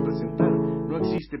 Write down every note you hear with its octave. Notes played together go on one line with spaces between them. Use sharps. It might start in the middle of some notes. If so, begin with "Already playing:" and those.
Already playing: C#3 E3 A3
C#3 E3 A3
A2 F#3 A3